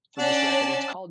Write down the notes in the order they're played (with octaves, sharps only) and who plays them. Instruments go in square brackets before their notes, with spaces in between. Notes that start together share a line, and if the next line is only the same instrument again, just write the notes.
[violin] C#4 A5 [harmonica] D4 D5 F#5